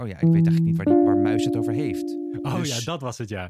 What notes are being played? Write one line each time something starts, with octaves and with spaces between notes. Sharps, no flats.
E3
D4 F4